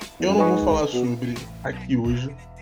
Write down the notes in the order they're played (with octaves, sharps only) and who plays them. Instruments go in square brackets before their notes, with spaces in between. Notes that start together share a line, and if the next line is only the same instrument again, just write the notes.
[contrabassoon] E2
F#2
[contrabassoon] G#2 [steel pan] B4 D#5 G#5 C#6
[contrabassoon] B2